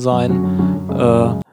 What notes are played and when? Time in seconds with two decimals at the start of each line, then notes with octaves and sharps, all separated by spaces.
0.12 F#2
0.28 D3 F#3 C#4 F#4
0.44 F#2
0.59 D3 F#3 C#4 F#4
0.74 F#2
0.89 C#3 G#3
1.05 F#2
1.20 C#3 G#3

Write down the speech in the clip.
sein, äh,